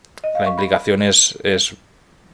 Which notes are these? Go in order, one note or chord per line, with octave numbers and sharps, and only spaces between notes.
D#5
F5
C#6
B5